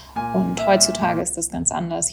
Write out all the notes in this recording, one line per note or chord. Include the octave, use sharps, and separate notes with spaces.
A#2 G#5
E5
A#2